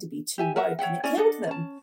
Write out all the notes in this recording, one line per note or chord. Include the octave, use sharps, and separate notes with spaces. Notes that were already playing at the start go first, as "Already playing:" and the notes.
G4 E5 G#5
A#4 B4 E5 F#5
C#5 E5 F#5 G5
C#4 E4 D5 G#5
D4 A4 D#5 F#5
C#4 A5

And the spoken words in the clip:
to be too woke and it killed them.